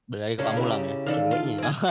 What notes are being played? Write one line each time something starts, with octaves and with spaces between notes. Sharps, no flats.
C#3 C#4 D4 F4 A#4
E4 B4
G4
D#3 E3 A4 D5 F5
F4
C4 G#4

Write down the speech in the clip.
berlari ke Pamulang ya. Ceweknya.